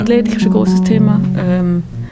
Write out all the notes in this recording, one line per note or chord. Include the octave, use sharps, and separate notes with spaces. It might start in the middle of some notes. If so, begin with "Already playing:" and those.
Already playing: G#3 A#3
F#3
F#3
C#3
B2
A#2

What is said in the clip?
Athletik ist ein großes Thema. Ähm,